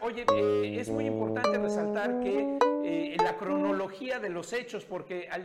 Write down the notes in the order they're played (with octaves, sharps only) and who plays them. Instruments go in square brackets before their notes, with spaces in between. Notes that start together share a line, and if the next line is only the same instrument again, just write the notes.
[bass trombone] G#2 [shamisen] C#5
[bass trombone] A2
[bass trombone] G#3 [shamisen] D5
[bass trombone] B3
C#4
[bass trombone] D4 [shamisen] B4
[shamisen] A4
[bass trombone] D4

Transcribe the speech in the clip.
Oye, eh, es muy importante resaltar que eh, la cronología de los hechos, porque al